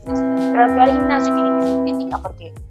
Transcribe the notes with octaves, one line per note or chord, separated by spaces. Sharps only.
E3 C4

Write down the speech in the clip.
tres. Pero la que va al gimnasio tiene que ser crítica porque